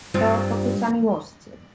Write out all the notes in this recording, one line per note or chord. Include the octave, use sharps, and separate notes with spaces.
G2 C4 F4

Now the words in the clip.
to poczucia miłości.